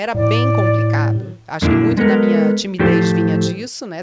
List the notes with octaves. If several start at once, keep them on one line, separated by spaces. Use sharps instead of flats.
A2 D5
F#2 A#2 D3 D4 E4
G#3 B3 A4 A#4
A2 F3 G4 A4 C5